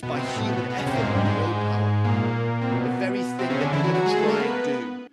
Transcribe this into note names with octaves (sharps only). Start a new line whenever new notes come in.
B2 B3
C3 C4
B2 B3
A2 A3
B2 B3
B2 B3
B2 B3
C#3 C#4
C3 C4
A#2 A#3
G#2 G#3
G2 G3
G#2 G#3
A#2 A#3
C4
B2 B3
C3 C4
C#3 C#4
D3 D4
E3 E4
F#3 F#4
F#3 F#4
G#3 G#4
A3 A4
A#3 A#4
B3 B4